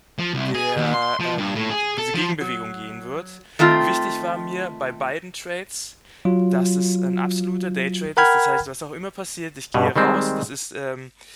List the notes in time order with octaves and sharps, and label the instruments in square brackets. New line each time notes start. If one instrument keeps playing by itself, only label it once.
[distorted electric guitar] F3
C2
G#4
D#2
C6
F3
G2
A2
G#4
A4
F3
[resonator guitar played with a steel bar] F#3
D#3 A3 C4 F4
[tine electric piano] F#3 F4
A#4 F#5 G5 B5 F6 G#6
[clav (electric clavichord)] G2 B2
D#3 G3 G#3 C4